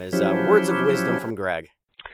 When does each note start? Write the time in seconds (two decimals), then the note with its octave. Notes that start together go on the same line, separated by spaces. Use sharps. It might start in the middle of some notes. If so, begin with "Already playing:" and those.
0.13 F3 F#3 C#4 E4 G4